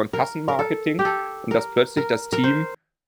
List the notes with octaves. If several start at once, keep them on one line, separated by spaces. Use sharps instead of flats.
A#4
A#4
A4
G4
A4
A#4
A#4
A#4
C5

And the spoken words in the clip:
und Tassenmarketing und dass plötzlich das Team